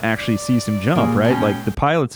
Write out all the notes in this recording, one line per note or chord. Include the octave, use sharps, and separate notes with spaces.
D5
A#2 G3 A#3 G#4
B2 G#3 C#4 G5